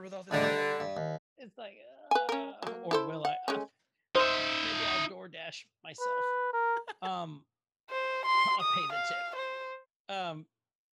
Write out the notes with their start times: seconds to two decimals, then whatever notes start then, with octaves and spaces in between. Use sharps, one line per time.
0.31 C#2 A2 D3 G3
0.43 G3
0.80 G2
0.97 D#2
2.11 B4 G#5
2.29 C#4 A#4
2.62 F#3 A#3
2.91 E4 A4 C5
3.25 F#5
3.48 G#3 A3 C#4
4.16 D#4 C5 E5
6.01 B4
6.53 A#4
7.90 C5
8.26 C6
8.61 D#6
8.92 F5
9.36 C5